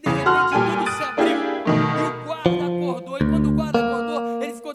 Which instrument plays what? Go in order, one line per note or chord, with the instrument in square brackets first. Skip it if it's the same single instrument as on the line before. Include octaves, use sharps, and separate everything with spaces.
[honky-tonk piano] E2 C#3
F#4 A4 C6 F6
A#2 G3 A4 G5 G#5 D#7
D#6 F#6 A6 D7 D#7
A#3 D4 E4 G4 G#4 F5
B2 D#3 A3
[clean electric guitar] F3
D2
A#3